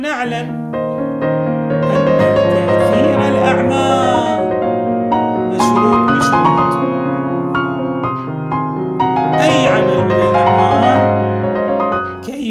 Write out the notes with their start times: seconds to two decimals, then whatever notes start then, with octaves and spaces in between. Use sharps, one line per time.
0.25 D#3
0.49 A#3
0.73 D#3 C5 D#5
0.98 C#4
1.21 D#3 C5 D#5
1.46 A#3
1.70 D#3 C#5
1.83 C5
1.95 C#4 C#5
2.07 C5 D#5
2.19 G#2 C5 D#5
2.36 C#5
2.44 F3
2.52 C#5
2.68 G#2 C5 D#5
2.80 C#5 F5
2.92 G#3 C5 D#5
3.04 C#5
3.16 G#2 C5
3.32 C5
3.41 F3
3.49 C5
3.65 G#2 C#5
3.78 C5 D#5
3.89 G#3 C#5 F5
4.02 D#5 F#5
4.14 D#4 F#5 A#5
4.26 D#5 F#5
4.38 F#3 C#5
4.51 C5 D#5
4.62 A#2 C#5 F5
4.86 A#3
5.11 D#4 F#5 A#5
5.36 F#3
5.59 A#2 G#5 C6
5.76 C6 D#6
5.84 A#3
5.92 C6 D#6
6.08 C#3 D#6 F#6
6.21 D#6 F#6
6.32 F3 G#5 C6
6.45 A#5 C#6
6.57 C#3 C6 D#6
6.82 C4
7.05 C#3
7.30 F3
7.54 C#3 C#6 F6
7.79 C4
8.03 C3 C6 D#6
8.27 D#3
8.51 C3 G#5 C6
8.76 F#3
9.00 C3 F#5 A#5
9.16 F5 G#5
9.24 D#3
9.32 D#5 F#5
9.49 C3 C5 D#5
9.65 C#5
9.73 F#3
9.81 C5
9.98 G#2
10.10 C5 D#5
10.22 F#3 C5
10.34 F5 G#5
10.46 G#2 F#5 A#5
10.58 G#5 C6
10.71 C#4 F5 G#5
10.82 D#5 F#5
10.94 G#2 C5 D#5
11.19 F#3
11.43 G#2 C#5
11.55 C5 D#5
11.68 C#4 C#5 F5
11.80 C6 D#6
11.92 F#2 D#6 F#6